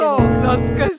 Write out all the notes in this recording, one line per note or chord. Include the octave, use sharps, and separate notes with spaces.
F1 A#2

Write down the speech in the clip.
そう懐かしい。